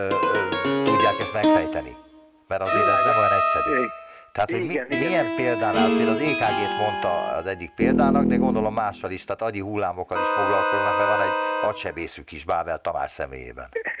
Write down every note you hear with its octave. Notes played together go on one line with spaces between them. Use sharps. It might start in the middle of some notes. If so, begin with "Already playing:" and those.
C5
B4
A#4
C#5
C#3
C5
C#5
D6
D#4
D#5 E5
E4 E5
A3 A#3 G#4
G#5 D#6
G3 F4 G#5
E1
D#4 B4 C5 D#6 F#6